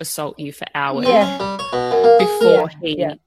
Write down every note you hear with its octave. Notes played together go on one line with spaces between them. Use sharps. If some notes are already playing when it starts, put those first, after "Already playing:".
C4
C#4
G3
C#5
B2
F#2
A#3
G#4
A#4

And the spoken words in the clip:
assault you for hours Yeah, before Yeah, he yeah.